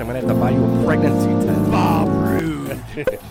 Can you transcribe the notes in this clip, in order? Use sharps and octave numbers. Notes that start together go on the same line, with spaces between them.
A#2 F3 A3 C4
G#2 F3 A#3 D4
G#2 D#3 F#3 A3 D4
G2 E3 A3 C#4 F#4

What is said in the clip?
I'm going to have to buy you a pregnancy test. Bob Rude.